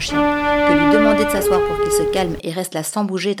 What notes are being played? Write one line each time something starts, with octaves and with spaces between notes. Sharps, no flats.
D4
G#4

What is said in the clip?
chien, que lui demander de s'asseoir pour qu'il se calme et reste là sans bouger est